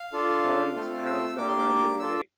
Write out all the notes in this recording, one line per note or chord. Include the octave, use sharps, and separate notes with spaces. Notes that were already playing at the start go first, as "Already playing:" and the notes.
Already playing: F5
D4 F4 A4
A3 C4 F4 A4
E6
A#3 D4 G4 D6
C6
D6
D4 F4 A4 E6